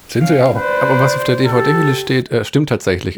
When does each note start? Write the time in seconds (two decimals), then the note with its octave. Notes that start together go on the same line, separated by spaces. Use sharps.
0.20 C#4 F5
0.56 B4 C5 D5
1.46 G4 A4